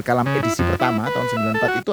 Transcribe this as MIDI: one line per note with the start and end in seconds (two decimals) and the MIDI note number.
0.26 0.41 49
0.43 0.54 64
0.59 0.76 41
0.80 0.97 64
1.06 1.36 71
1.37 1.52 76
1.54 1.67 69
1.68 1.79 66